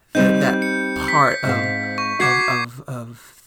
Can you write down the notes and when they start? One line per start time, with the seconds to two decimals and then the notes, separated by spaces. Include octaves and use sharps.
0.15 G3 C4 D#4 G6
0.62 C#7
1.08 B6
1.45 G#2 C4 F5
1.98 C#6
2.20 F#4 D6 G#6 C7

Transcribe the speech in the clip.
the that part of of of of